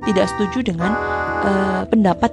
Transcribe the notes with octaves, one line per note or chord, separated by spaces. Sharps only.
G4 A#5
G#3 D4 F#4 G#4